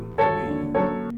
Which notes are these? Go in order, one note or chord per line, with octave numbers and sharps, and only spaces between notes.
G#1 A4 C#5
D3
F#2 A4 C#5